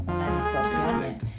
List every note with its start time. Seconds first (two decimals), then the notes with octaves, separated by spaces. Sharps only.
0.08 F3
0.27 G#3
0.45 G#4
0.65 G#3
0.84 A#3